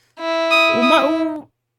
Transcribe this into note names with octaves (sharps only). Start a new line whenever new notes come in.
E4
D#6
D#6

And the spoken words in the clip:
وما و...